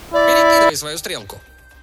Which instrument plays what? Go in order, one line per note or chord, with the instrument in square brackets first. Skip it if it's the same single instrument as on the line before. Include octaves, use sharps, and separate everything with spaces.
[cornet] E4 [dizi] D5